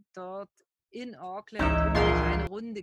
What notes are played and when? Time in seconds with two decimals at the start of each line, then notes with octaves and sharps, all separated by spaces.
1.59 G#1 C#2 E3 C#4 D#4 E4 E5
1.95 A#1 F4 G#4 A#4 C6